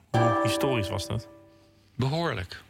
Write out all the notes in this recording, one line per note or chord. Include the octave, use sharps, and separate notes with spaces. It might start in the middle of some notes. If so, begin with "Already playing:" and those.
C#3 E4 G4 D5